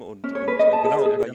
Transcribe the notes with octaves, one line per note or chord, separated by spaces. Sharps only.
C#4
C#5
B4
D#5
A5
G#4
G#4